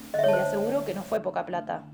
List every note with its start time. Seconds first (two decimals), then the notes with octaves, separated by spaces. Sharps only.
0.14 D#5
0.19 E5
0.24 C#5
0.28 A5
0.33 C5